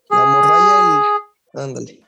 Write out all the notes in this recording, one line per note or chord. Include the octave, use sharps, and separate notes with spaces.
G#4